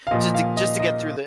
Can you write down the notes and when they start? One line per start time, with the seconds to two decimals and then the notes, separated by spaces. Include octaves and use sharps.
0.07 F5
0.11 A#2 F3 D#5
0.34 F5
0.57 D#5
0.79 D#5